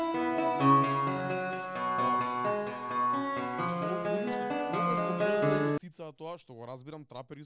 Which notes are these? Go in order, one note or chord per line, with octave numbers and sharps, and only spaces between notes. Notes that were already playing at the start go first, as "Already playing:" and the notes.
Already playing: E4
B3
E4
C#3
C#3
F#3
F#3
F#3
B2
B2
B2
G#3
B2
B2
C#4
B2
F3
G#3
G#3
B3
D4
F3
G#3
G#3
D3